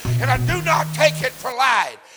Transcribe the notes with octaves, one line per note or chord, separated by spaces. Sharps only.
B2
C3
A#2
B2
D#3